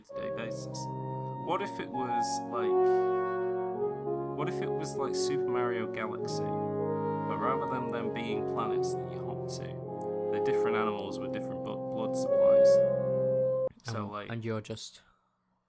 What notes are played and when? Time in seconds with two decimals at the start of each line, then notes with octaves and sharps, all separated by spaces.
0.11 C2 C3 D#3 C#5
0.73 A#5
1.33 A#2 F#3 A#3 C#4
1.94 G#5
2.54 A#2 F#3 A#3 F#4
3.76 C#2 C#3 G#3 G#4
4.07 F4
4.38 F#4
4.67 G#4
4.97 A#2 F#3 C#4 F#4
6.20 G#2 D#3 G#3 C#4 G#4
6.81 A#4
7.42 F#2 C#3 G#3
8.02 G#4
8.32 F#4
8.63 F2 C3 D#3 F#3 F#4
8.94 F#4
9.85 G#2 F3 C4 D#4 G#4
11.06 C2 A#2 F3 C4
12.27 C2 C3 F3 G#3 C#5
12.88 C5